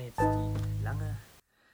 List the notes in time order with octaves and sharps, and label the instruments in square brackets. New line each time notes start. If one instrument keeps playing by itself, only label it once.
[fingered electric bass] G#1 [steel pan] D#4 B4 A5